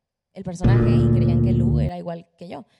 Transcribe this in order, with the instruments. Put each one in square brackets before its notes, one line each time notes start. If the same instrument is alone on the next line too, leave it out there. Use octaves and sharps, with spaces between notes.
[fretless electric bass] D2 A#2